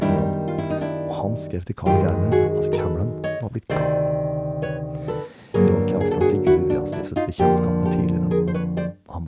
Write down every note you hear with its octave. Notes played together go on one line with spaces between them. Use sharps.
F#2 D#3 G3 B3 D4 E4
F4
E4
D#4
D4 E4
F#2 D#3 G#3 F4 G4
F#4 G#4
A#4
A4 B4
C#5 D#5
D2 C3 D#3 C5 D5
B4 C#5
A4 B4
G2 D3 F#3 A#3 G#4 A#4
G#4
A4
F#4 G#4
E4 F#4
D4
D4 E4
D#4 F4
F2 D3 F3 A#3 F4 G4
G4 A4
G#4 A#4
C5
B4 C#5
C5 D5